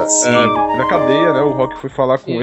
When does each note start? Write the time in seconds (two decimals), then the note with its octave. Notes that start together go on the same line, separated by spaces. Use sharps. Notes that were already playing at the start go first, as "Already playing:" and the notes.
Already playing: D#4 G#4 D#5
0.35 D#4 G#4 D5 D6
0.56 G#5
0.68 A#5
0.81 C6
0.93 D#4 G#4 D5 D6